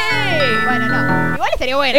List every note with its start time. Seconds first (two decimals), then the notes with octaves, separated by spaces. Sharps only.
0.10 E1 F#6 B6
0.30 E2 B6
0.40 E6 A6
0.49 A3
0.54 E6 A6
0.70 B2
0.89 E1 F#6
1.09 E2 F#6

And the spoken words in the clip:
Sí. Bueno, no. Igual estaría bueno.